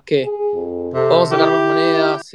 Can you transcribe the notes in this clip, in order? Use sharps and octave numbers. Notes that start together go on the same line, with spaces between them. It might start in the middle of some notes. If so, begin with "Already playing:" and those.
G#4
F2
C3 A4
E4 G4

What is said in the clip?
que podamos sacar más monedas,